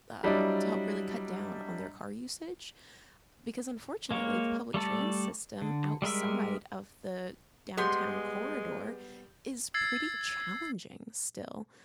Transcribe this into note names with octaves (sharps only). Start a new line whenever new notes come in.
F#3 G3 D4 E4 D5 D#5
G#3 A#3 A#4 C#5
G3 A3 A4 D5
D3
G3 G#3 A#4 E5
G3 G#3 B3 G#4 C6 G6
E6 G#6 A6 C7